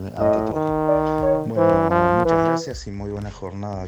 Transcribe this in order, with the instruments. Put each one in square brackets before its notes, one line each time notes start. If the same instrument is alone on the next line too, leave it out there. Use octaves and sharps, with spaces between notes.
[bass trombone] A2 [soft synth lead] D#5
[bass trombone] D#3
[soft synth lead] D5
C#5
[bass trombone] E3 [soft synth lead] C5
[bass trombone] F3
[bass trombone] E3 [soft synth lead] B4